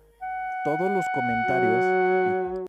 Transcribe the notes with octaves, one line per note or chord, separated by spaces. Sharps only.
F#5
F#3